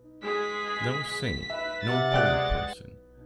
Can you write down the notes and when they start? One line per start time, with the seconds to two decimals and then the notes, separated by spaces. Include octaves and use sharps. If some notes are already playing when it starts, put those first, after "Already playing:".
0.23 G#3 G#4 B6
1.50 B4 E5
1.83 C3 F#5 A6
2.12 G#3 D5 G5 F#6